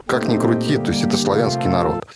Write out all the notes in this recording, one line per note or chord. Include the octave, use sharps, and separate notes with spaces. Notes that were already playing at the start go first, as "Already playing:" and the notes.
A#2 A3 C4 D#4 G4
D3 G3 A#3
G4
C3 F3 A3 C4 F4
A4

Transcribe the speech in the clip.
как ни крути, то есть это славянский народ.